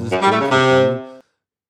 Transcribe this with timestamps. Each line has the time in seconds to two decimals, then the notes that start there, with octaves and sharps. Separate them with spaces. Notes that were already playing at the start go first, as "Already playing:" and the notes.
0.11 F#2
0.21 G3
0.31 A3
0.41 C#3
0.51 C3